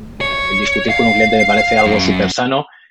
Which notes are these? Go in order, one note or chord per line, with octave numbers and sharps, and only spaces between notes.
C#5
F5
F#2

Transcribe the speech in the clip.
el discutir con un cliente me parece algo súper sano